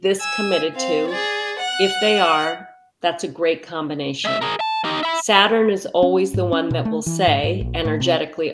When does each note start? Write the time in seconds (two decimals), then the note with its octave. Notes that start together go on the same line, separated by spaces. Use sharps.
0.20 G#5 E6
0.74 C4 F5
1.08 G#4 D5
1.59 F#5 F#6
4.25 G#3 E5
4.42 G#4 A#4
4.60 A5
4.85 D#4 G4
5.03 E5 B5
6.02 C#4
6.34 G#2
6.52 C#4
6.71 B2
6.85 A3
7.06 E3
7.27 G#2
7.44 G#2
7.61 A#1
7.85 A2
8.00 C3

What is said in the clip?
this committed to? If they are, that's a great combination. Saturn is always the one that will say, energetically,